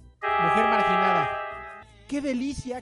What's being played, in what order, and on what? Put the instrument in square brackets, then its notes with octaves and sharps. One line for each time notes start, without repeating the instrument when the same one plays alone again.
[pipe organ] G4 G#4 D#5 E5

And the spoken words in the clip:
mujer marginada. ¡Qué delicia!